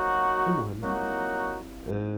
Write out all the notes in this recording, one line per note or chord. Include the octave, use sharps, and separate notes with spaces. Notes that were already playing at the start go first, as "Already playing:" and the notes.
Already playing: F#3 A#3 D#4 F#4
F#3 A#3 D#4 F#4